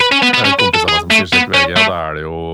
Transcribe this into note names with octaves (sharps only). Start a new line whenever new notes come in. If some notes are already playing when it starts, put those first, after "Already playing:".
B4
C#4
B3
B3
C#4
B4
A4
G#4
A3
B3
C#4
A3